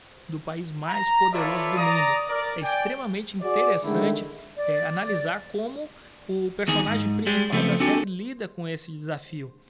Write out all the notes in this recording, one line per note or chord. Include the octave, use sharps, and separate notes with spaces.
A#5
F4 A4 B4 C#5 D5 E5
D5 A#5 D#6
A#4 D5
D5 G5 G#5
F#4 G#4 D5
D3 D#3 G#3 A3 E4
D5
E2 D#3 G#4
G#2
G3 G#3
C#3 F3 A3 B3 C4
C4 D4 F#4 G4 A4 G#5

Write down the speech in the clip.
do país mais poderoso do mundo. É extremamente interessante é, analisar como o personagem principal da série lida com esse desafio